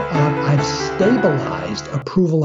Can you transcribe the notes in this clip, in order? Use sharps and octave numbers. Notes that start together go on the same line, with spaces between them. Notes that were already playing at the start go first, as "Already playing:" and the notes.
Already playing: D2 A4 B4
C#3 E3 A4
B4
D2 A4
G4
C#3 E3 F#4
F#4
E4
D2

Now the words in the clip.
uh, I've stabilized approval